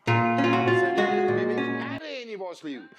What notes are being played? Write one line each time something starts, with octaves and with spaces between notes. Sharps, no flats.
A#2 F4
C#4
F4
F#4
F4
G#3 F#4
A#2
C#4